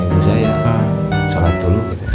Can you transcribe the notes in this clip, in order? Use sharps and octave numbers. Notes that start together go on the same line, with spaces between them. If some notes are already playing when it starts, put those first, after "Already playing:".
Already playing: D#5
G2 D#3 F#3
D#2 D#3 F#3 E5
E2 D#3 G3
G2 D#3 G3 F#5
F#2 F#3 E5